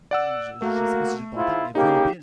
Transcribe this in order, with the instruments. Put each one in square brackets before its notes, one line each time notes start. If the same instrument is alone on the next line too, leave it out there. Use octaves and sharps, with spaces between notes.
[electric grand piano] D5 F#5 E6
[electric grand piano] A3 [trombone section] A#3 F#4
[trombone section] G#2 E4 F4
[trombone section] C#3 A#3 [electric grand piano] D#4 [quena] G4